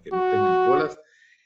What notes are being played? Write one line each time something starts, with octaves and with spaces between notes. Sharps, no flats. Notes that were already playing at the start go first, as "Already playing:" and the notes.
F#4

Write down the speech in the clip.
que no tengan colas.